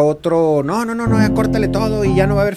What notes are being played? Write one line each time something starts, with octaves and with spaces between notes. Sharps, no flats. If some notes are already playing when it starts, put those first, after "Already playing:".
F2 A2 G#3
F#1 C3
A1 D3 C4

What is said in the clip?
otro, no, no, no, no, ya córtale todo y ya no va a haber